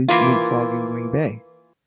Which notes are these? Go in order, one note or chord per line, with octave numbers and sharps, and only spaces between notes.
E3 A#3 F4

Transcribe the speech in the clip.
leapfrogging Green Bay.